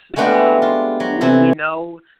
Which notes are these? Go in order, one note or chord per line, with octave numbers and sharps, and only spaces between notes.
G#3 A3 B3 D4 F#4 G4
F4
F#3
C3 E3 A4